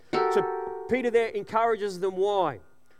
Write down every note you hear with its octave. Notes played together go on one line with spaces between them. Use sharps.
F#4 G4 A4 A#4